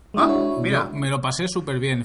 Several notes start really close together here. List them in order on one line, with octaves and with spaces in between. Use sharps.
G#3 D4 E4 F#4 C#5